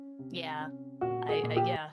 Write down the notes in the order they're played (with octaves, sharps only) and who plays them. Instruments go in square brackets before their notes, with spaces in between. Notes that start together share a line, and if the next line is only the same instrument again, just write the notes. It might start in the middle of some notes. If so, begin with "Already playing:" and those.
Already playing: [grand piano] C#4
C3
C#4
[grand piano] A#2 [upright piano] F#4
[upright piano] G#4
[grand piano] A#2
[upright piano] G4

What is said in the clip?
Yeah, I, I yeah.